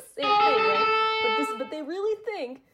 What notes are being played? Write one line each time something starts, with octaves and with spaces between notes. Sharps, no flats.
G#4
A4
A4
A4